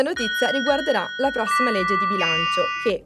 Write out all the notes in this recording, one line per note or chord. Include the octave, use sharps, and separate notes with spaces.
F#6 A#6
A#6
D6 B6
C#7 D#7 F7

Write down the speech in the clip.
notizia riguarderà la prossima legge di bilancio, che